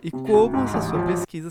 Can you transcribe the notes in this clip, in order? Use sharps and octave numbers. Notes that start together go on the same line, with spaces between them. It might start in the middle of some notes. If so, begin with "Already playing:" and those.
C3
D2
G#2
A1
F3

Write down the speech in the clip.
e como essa sua pesquisa